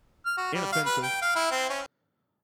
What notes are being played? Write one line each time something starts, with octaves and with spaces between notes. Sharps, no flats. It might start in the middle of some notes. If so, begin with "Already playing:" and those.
F6
F#4
G3
F5
B4
G5
F5
E4
C4
C#4